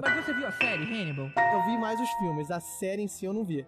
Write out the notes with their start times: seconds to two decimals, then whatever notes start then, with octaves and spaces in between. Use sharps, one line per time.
0.06 F#6 B6
0.61 E7
1.37 F5 A#5 A#6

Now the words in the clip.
Mas você viu a série Hannibal? Eu vi mais os filmes, a série em si eu não vi.